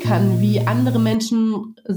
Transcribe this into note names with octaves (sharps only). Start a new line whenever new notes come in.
A#2 D#5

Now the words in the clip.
kann, wie andere Menschen